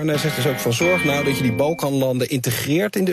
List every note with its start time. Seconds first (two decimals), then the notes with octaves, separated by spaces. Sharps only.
0.14 F#3 G#3 C4
0.82 F2 A#3 D7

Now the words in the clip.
En hij zegt dus ook van zorg nou dat je die Balkanlanden integreert in de